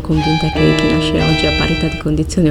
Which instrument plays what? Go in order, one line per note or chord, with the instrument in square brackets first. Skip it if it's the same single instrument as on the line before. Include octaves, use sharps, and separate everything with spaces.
[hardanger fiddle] G5 G#5
[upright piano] D#3 [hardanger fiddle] E4 D5
[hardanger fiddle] E5 G5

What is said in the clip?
convinta che chi nasce oggi a parità di condizioni